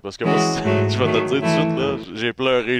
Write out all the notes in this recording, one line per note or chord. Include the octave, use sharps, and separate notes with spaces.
E3 G#3 C#4 F#4
G#2 F#3 A3
D#3 F#3 A3
E3 A3 E4